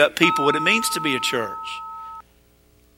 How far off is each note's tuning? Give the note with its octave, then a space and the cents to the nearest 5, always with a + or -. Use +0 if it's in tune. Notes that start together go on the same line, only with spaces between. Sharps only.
A5 +40 E6 -40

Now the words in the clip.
up people what it means to be a church.